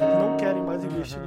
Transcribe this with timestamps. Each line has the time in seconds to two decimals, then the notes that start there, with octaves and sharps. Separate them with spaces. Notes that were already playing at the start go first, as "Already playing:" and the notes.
Already playing: F#2 D#3 A3 D#4 F#4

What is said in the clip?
Eles não querem mais investir Aham.